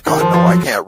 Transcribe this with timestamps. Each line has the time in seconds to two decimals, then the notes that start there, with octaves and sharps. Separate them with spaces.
0.06 D#3
0.20 F3
0.34 F3
0.47 F#3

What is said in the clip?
God, no, I can't